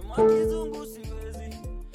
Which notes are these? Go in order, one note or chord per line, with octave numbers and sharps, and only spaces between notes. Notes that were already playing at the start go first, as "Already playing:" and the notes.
A3 A4